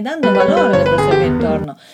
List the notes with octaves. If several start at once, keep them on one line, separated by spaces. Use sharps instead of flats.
G3 B4
B4
C#5
G3
B4
G1 C#5
B4
G1 G#4
G4
E2 B3
A#3
G3